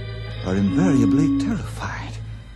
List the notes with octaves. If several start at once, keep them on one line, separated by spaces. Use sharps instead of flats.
C#4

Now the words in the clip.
are invariably terrified.